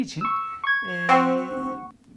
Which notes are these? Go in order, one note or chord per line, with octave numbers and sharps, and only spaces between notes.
C#6 E6
C#6 G#6
C4 F#5 C#6